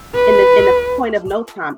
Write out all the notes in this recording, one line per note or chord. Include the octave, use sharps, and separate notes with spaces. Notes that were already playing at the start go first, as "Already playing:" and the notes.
B4